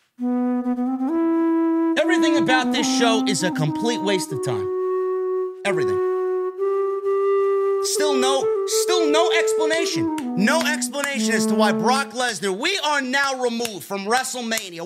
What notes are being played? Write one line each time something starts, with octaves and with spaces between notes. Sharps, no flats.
B3
B3
B3
C4
C4
E4
E4
D#4
B3
D#4
C4
D#4
C4
E4
D#4
G4
F#4
F#4
G4
G4
A4
G4
A4
G4
A4
A4
G4
E4
D#4
B3
A3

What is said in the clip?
Everything about this show is a complete waste of time. Everything. Still no, still no explanation. No explanation as to why Brock Lesnar, we are now removed from WrestleMania.